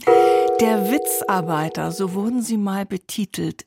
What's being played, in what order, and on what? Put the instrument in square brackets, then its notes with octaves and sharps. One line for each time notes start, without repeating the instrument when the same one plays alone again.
[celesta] F4 G#4 A#4 B4 F#5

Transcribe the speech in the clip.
Der Witzarbeiter, so wurden Sie mal betitelt.